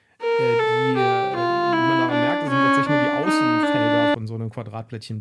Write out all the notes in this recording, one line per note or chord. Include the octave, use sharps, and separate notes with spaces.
A#4
A4
G4
F4
E4
D4
C#4
D4
D#4
D4